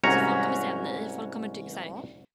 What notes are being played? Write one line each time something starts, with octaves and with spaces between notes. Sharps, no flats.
C2 G#2 C#4 F#4 C#5 A#5